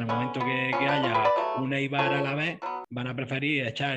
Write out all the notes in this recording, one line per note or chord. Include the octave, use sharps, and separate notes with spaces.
D3 G#3 B3 C#4
B3
F3 G#3 B3 C#4
B3 D4
C#4 F4
G#4 B4
B4 D5
C#3 F#3 A3
F3 A3 A4 C#5
B2 F#3 B3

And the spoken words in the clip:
En el momento que, que haya un Eibar a la vez, van a preferir echar